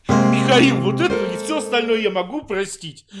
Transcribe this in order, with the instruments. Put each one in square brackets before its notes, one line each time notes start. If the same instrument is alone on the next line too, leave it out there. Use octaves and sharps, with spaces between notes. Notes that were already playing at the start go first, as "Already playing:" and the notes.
[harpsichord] G#2 A#3 C4 [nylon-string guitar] C3
[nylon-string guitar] A4 A#4 C5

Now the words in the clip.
Михаил, вот это и все остальное я могу простить.